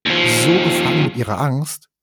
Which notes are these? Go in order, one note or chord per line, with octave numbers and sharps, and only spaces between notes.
D#2 F3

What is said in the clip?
so gefangen mit ihrer Angst,